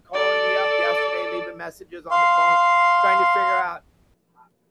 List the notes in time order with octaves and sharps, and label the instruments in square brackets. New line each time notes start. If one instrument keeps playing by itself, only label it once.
[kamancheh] A4 D5
[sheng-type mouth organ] F5 C6